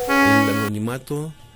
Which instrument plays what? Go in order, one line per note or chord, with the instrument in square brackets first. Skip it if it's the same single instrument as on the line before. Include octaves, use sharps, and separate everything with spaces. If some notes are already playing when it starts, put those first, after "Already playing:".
Already playing: [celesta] B4 F#5
[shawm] C#4 [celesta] G#4